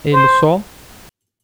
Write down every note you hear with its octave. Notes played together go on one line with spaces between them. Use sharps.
C5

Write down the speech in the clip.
E lo so?